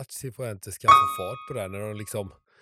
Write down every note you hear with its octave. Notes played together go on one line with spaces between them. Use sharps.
C#6 D#6